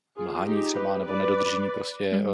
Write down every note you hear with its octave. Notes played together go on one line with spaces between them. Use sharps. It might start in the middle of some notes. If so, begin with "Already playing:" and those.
F4 G#4
D#4 G4
G4 B4
B4 D5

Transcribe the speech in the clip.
mlhání třeba nebo nedodržení prostě Mhm.